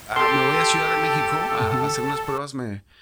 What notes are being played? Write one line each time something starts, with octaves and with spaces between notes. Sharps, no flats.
G4 A4 C6